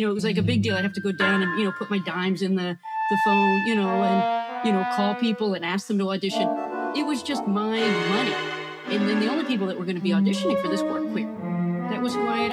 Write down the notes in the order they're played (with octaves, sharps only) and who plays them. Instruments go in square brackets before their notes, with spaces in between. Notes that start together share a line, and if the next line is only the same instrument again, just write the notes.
[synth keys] F3
G#2 E3
G6
[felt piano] C6 F6 G#6 A6
[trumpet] A5
A#3
B3
[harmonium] A3 A#3 D4
A3 F#4 E5 A5
A#3 D4 F4 F#4 B4
E4 A5
F2
A#3 C4 D4 D#4 F#4 A4
[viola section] D#3 F#4 G#4 D5 F#5 C6
G3 B3 D4 C#5
[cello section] G3
C#5
D#4
A3
F3
B3
G#4